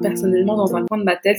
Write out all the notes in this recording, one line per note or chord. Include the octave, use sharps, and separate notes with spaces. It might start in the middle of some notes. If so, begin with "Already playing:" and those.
Already playing: F3 A#3
A#2
F3 A#3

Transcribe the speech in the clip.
personnellement dans un coin de ma tête.